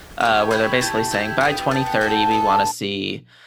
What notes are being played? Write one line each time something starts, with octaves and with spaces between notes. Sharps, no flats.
C#4 E4 G4
C#4 E4 G4 B5
A3 E4 G4
A3 E4 G4
B3 E4 G4
B3 E4 G4 A5
F#5
B3 F#4 A4 G5
B3 F#4 A4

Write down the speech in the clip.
uh, where they're basically saying by 2030, we want to see